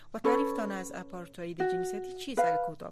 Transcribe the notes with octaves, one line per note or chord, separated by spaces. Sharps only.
C#4 A4 B4 C#5
F#4
B4 F5